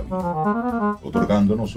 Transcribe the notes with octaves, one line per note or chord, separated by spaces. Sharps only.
F#3
F3
D#3
G#3
A#3
B3
A#3
G#3
A#3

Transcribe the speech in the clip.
vida, otorgándonos